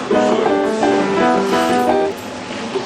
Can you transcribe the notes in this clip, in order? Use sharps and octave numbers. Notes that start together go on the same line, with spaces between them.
G#3 B3 D#4
A3
D4 G4
A3
D4 G4
G3
B3 E4
G3
B3 E4
B3
D#4 G4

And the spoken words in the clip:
professor, estou